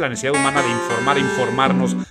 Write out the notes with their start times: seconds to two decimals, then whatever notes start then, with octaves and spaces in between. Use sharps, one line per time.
0.13 A3
0.34 C#4 D#5
0.56 F3 G4
0.89 G3
1.20 A3 G#4
1.65 F#3 B3 D4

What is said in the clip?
la necesidad humana de informar informarnos,